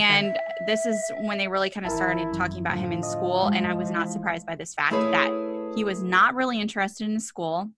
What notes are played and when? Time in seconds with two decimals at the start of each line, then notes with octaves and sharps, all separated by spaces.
0.21 E5
1.85 G#1 E3 E4 A#4 E5 A5
2.32 F#2
2.69 A2 D3 F3
3.03 D#5
3.43 G2 G3 G#3
3.83 E3
4.90 A3 E4 G#4 A#4 B4 C#5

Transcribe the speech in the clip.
And this is when they really kind of started talking about him in school. And I was not surprised by this fact that he was not really interested in school.